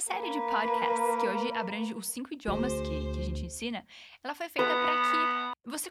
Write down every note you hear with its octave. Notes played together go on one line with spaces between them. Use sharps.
A#3 B4
D2 F#4 G#4 C5
B3 B4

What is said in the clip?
série de podcasts, que hoje abrange os cinco idiomas que, que a gente ensina, ela foi feita para que você